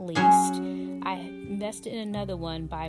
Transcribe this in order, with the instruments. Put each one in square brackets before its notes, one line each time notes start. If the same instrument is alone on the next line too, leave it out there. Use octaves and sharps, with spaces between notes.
[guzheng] F#3 C#4 G#4